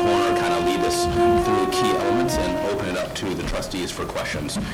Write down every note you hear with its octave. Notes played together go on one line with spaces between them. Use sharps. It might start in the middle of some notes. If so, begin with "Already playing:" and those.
Already playing: F4
F4
F#4
F#4
F4
D#4